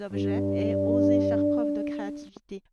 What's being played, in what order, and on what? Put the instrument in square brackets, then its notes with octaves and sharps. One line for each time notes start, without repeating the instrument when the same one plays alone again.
[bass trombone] G2 [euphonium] D4